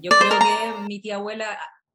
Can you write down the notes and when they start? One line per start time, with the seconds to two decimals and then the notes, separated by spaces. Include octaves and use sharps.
0.11 D5
0.21 C5
0.31 A#4
0.41 A#5